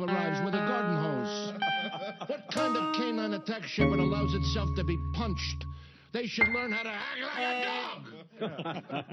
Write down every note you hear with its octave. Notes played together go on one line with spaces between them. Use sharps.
G3
G#3
G5
D#4
D#2 C#3 C#6
C7
B3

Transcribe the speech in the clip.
arrives with a garden hose. what kind of canine attack shepherd allows itself to be punched? They should learn how to act like a dog,